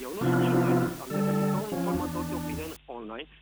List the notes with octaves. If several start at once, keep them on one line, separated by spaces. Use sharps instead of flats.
C3 F3 B3 D4 E4 F4
D3 G3 A4
F3 C#4
E2 D4